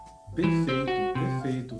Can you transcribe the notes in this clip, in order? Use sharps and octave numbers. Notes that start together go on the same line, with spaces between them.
E3
C4
F#4
C3